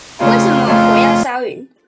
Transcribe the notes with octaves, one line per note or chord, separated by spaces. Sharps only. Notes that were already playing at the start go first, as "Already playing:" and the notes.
F2 C#3 A3 F4
F2 C#3 A3 F4